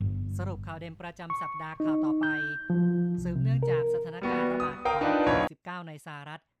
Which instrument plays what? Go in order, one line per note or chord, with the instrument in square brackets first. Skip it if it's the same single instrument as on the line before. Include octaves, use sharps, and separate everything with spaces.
[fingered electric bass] G1
[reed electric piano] C#6
D#4
G6
F3
C2
C3
A#4
[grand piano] G3 B3 F#4
D#6
A#4 F5 G5 A#5 D#6
D4 D#4 F4 B4
B1 C#5 B5